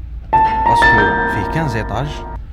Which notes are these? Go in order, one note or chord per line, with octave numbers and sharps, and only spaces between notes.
A5
A#5
A6
G6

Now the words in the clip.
parce que fait 15 étages.